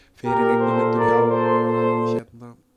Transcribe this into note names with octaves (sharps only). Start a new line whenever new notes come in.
A#2 G4 A#4
A4 C5
A#4 D5
A4 C5
A4 C5